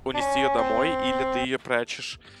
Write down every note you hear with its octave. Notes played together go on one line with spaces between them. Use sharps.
D4
C#4
C4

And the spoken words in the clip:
Унести ее домой, или ты ее прячешь